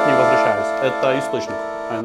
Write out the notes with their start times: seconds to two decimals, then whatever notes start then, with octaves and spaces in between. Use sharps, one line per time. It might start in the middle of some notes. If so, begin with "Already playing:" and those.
Already playing: A3 E4 A4 D5 F5
0.54 A3 E4 A4
1.46 A3 E4 A4 A#4 D5